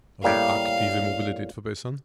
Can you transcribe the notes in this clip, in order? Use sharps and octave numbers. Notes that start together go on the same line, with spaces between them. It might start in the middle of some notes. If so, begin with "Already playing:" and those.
A2 G3 A#3 F5